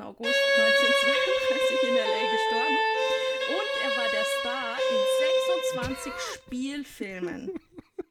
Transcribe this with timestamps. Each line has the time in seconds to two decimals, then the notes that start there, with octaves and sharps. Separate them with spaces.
0.24 C#5
1.15 C5
2.05 A4
2.96 C5
3.41 C#5
4.77 C5